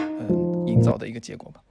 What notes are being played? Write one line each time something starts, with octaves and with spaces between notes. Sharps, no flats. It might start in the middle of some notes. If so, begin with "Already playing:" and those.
Already playing: D#4
F3
A#2